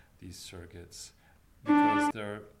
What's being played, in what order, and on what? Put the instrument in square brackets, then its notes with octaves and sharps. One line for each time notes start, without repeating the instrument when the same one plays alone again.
[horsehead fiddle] D4